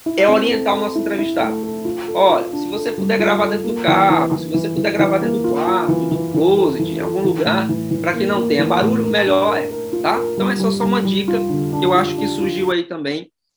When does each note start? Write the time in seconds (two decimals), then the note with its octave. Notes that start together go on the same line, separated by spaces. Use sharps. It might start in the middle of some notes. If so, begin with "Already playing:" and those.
0.06 E4
0.28 C4
0.51 A4
0.72 A4
0.95 E4
1.18 E4
1.41 A3
1.63 A4
1.85 F4
2.08 A4
2.29 F4
2.52 D4
2.75 A4
2.98 G3
3.19 F4
3.42 A4
3.64 A#3
3.88 E3
4.10 E3
4.32 E3
4.54 E3
4.77 E3
4.99 E3
5.21 A#3
5.44 F4
5.67 F4
5.88 E3
6.11 E3
6.34 E3
6.57 A4
6.79 E3
7.01 A4
7.24 E3
7.46 A2
7.69 E3
7.91 E3
8.14 A#3
8.36 A#3
8.59 E3
8.81 A2
9.03 A#4
9.26 D4
9.48 A#4
9.71 A#4
9.93 F4
10.16 A#4
10.37 G3
10.60 G3
10.83 G3
11.05 G3
11.28 F4
11.49 D3
11.72 D4
11.94 F4
12.18 D4
12.40 F4